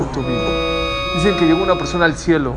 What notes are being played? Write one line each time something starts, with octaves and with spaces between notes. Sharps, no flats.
E3 C#5 D#6
F4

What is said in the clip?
vivo. Dicen que llegó una persona al cielo